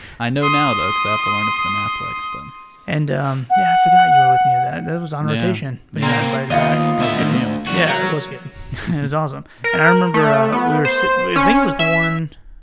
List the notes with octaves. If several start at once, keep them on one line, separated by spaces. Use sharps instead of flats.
C6 D#6
F#5
A#3 C4 A#4
D#2 B3 F4 D#5
D2 E5
E2 F#4
F#3 F#4 A#4
A#4
A3
B3
C5
C#4
E5